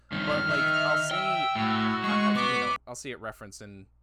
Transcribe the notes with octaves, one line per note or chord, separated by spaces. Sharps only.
G2 D#3 F6
D#3 E5
E5 G5 E6
A2 F#4
G#3 C#6
B3 D6